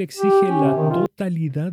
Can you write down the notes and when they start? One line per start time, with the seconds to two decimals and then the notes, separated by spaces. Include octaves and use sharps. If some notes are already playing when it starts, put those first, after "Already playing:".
0.17 G4
0.49 C#4
0.63 C3
0.77 D#3
0.91 F4